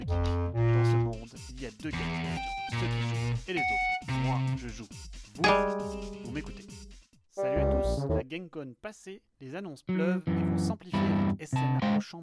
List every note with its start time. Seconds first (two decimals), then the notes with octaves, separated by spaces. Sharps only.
0.07 F2
0.53 A#2
1.93 E2
2.37 G5
2.72 A#2
3.57 F#5
4.09 C3
5.44 G3 G#3 G#4
7.38 G3
7.56 C#2
7.84 A#1
7.97 C#3
8.09 D#2 A2
9.89 F#3
10.27 F#2 E3
10.93 E2 G2 G3 E4 B5
11.53 C3 A5
11.82 G#3 C5 D#5 F5 G5 C6